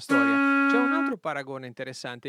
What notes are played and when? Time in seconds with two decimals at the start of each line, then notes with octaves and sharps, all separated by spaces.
0.09 C#4